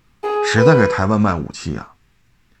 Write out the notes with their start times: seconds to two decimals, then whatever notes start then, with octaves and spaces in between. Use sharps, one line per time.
0.24 G#4
0.57 B4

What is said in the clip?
谁在给台湾卖武器啊？